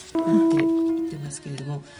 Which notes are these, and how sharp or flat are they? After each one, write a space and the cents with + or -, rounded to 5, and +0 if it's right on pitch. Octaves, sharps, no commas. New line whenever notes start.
E4 -5